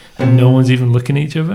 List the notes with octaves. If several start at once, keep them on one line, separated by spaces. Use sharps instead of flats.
C3